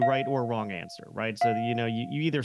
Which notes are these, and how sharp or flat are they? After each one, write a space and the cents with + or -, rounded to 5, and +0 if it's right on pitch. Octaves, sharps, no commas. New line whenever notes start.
F5 -30
F5 +10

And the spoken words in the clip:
right or wrong answer right? So you know you, you either